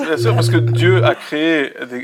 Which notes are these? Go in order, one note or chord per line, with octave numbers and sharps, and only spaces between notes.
A#2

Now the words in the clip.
Bien sûr, parce que Dieu a créé,